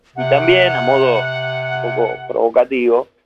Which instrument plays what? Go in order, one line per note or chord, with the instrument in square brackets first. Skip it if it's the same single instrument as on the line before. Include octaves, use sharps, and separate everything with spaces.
[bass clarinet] C3 [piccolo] F#5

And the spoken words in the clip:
Y también, a modo un poco provocativo,